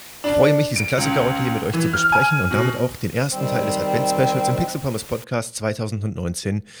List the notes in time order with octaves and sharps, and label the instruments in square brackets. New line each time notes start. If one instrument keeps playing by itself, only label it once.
[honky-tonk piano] D4
D7
C#2
E3
F6
G#5
B2
[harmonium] D#3 G3 [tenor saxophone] C4